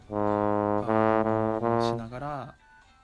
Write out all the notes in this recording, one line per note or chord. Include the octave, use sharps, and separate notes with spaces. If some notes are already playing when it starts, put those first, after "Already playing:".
G#2
A2
A2
A#2